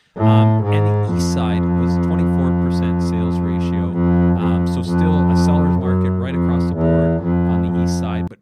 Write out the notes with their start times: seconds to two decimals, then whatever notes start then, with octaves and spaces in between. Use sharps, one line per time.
0.17 A2
0.64 G#2
1.11 F2
3.93 F2
4.40 F2
4.88 F2
5.82 F#2
6.29 F2
6.77 E2
7.23 F2
7.72 F2